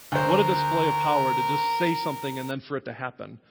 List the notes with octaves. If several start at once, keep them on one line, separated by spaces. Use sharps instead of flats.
D2 A#4 C5